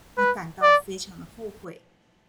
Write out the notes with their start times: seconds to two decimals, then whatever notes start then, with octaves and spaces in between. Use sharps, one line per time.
0.18 B4
0.62 D5